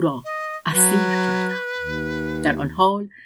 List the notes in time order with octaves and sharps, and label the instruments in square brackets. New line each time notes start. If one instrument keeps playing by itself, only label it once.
[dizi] D#5
[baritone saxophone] F#3 [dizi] B4
[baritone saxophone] D#2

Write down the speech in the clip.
را اسیر کردند. در آن حال